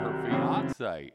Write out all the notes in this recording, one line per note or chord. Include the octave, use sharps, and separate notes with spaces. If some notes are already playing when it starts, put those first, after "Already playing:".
Already playing: C2 C3 D#3 F#3 C4
F#2 C#3 E3 C4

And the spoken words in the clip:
her fiance.